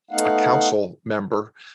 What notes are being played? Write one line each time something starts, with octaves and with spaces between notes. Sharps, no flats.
A3 B3 D#4 F5 F#5